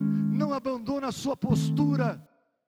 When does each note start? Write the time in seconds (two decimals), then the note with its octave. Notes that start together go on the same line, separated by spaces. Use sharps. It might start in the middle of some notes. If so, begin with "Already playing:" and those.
Already playing: D#3 G#3 C#4
1.49 D#3 A3 C4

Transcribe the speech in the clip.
não abandona a sua postura,